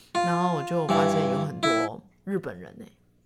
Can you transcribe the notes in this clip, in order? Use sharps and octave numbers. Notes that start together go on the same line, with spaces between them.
F4
G2 E3
E4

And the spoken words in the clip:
然后我就发现有很多日本人呢，